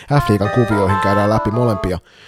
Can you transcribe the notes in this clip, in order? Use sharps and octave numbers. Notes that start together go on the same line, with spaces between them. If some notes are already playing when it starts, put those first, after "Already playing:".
F4
G4 D5 D#5 D#6
E4 A#4 F5
A4 C5 A5
D4 E4
A3 G#4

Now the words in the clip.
F-liigan kuvioihin, käydään läpi molempia,